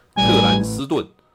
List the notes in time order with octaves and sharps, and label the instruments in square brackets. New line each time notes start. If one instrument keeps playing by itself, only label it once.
[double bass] A1 [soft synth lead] G3 [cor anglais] G#5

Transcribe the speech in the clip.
克兰斯顿。